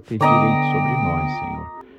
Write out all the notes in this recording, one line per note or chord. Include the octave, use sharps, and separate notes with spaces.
D3 B3 D#5 G5 A#5 D6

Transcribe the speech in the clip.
ter direito sobre nós, Senhor.